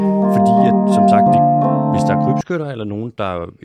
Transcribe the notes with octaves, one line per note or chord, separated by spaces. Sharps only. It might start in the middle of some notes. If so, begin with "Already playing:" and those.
Already playing: D#3 G3
A#3 F4
D#3
A#3 F4
D3 F3
A3 C4
F3